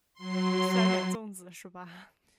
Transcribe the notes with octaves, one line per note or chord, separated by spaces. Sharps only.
F#3 C6